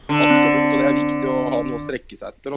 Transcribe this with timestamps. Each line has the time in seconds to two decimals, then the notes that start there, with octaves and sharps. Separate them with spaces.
0.09 D3
0.30 C4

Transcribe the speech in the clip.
Absolutt. Og det er viktig å ha noe å strekke seg etter.